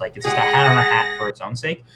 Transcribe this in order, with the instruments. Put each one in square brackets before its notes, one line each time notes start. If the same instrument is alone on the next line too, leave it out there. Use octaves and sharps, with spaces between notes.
[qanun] G#3 G4 [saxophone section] G#4 [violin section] F#5 [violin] A#6